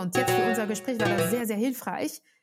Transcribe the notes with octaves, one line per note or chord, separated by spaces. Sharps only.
F#3
F#3
E3
F3
E3